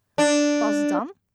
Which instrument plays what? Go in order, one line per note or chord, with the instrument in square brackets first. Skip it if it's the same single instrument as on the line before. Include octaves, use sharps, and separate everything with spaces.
[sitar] D4